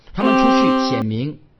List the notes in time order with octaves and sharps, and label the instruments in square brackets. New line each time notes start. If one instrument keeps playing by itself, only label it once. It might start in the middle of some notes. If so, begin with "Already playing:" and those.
[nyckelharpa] C4 G4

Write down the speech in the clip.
他们出去显明